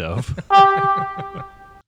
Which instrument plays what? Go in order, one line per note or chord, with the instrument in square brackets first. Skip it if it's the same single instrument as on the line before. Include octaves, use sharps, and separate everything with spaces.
[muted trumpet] G4